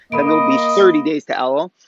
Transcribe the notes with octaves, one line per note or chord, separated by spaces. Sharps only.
A#3 A#4 D#5 B5 D7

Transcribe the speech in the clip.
then there will be 30 days to Elul,